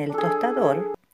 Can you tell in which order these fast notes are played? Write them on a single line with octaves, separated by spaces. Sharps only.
D4 A4 G#4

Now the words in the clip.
el tostador,